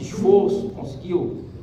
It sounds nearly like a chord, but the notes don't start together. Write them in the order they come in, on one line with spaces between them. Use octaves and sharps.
A4 G3 A#3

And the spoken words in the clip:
esforço, conseguiu